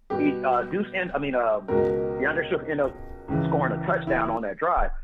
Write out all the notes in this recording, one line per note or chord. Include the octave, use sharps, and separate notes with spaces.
B2 G3 B3 G4
C#2 B2 G#3 A#4
C#2 C#3 E3
E4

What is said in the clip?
He uh, Deuce, end, I mean, um, DeAndre Swift ended up scoring a touchdown on that drive.